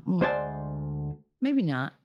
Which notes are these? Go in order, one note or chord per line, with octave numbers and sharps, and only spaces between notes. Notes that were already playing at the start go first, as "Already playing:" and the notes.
D2 G#3 C5 D5 G#5 A5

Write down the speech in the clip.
Mm. Maybe not.